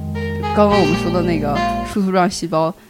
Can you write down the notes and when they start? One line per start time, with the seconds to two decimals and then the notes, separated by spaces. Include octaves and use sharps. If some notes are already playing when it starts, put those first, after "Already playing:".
Already playing: F2 D#3 G#3
0.15 A#4
0.42 G#4
0.71 A#1 A#2 G#3 G4
1.55 F4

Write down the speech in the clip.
刚刚我们说的那个树突状细胞，